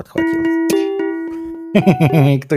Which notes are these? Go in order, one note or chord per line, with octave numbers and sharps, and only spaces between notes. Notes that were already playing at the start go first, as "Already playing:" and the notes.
E4
E4
G4
E4
E4
E4
F#5
G4